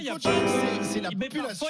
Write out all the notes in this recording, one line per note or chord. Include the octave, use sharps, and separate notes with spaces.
G#2 E3 G3 B3 C4 G#4 G5